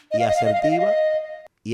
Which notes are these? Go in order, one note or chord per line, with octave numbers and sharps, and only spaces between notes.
D#5
F5
D#5
F5
D#5
F5
D#5
F5
D#5